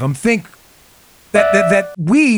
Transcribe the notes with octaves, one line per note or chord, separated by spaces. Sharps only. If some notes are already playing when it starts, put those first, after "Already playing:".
D5 E5 F#5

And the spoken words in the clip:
them, think that, that, that we